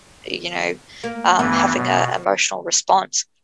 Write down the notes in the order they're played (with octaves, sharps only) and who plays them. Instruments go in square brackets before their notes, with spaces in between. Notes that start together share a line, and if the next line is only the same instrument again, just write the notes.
[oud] A#3
[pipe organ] G2 E3 [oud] B3
[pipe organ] B2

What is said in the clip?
you know um, having an emotional response.